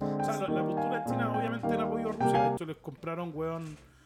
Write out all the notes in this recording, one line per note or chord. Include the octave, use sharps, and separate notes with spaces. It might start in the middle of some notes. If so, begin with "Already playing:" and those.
Already playing: D3 G#3 C4
G5
D#3 G3 A#3
F5 G#5
A#2 G#3 C4
G5
D#3 G3 A#3 F5
C3 G3 A#3 G5
F5 G#5